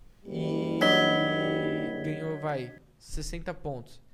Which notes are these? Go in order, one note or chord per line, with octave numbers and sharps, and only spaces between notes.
F#1 G3
F#3 D4 D#5 G#6 B6 G7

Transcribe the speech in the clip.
e ganhou, vai, 60 pontos.